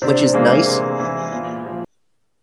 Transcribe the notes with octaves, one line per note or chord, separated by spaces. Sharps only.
C3 C4 D4
E3 G#3 A#3
C3
E3
A#2
F3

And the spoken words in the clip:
which is nice.